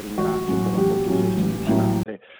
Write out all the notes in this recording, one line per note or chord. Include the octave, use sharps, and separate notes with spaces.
A1 F#4
A2 F#3 A#3 C#4
A1 G4
A2 F#3 A#3 C#4
A1
A2 F#3 A#3 C#4